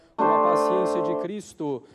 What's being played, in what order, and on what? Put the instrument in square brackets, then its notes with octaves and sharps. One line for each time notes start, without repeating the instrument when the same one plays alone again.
[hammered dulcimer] A3 D4 G4 C5